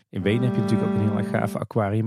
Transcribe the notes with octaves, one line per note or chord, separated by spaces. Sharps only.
G3 A3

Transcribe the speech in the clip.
In Wenen heb je natuurlijk ook een heel erg gaaf aquarium.